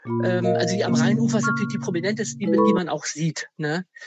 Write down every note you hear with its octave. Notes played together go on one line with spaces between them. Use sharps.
A#2 A#3 F4 B5
A#4 D#5 F5
C#3 A#3 C#4
C#6 F6
G#3 E4 B4
A4 B4 B5 C#6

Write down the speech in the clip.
ähm, also die am Rheinufer ist natürlich die prominenteste, die, die man auch sieht, ne?